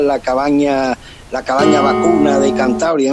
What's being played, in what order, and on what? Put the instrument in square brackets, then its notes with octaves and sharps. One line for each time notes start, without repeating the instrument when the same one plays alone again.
[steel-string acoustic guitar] A2 G#3 F#4 D#5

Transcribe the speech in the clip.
la cabaña, la cabaña vacuna de Cantabria.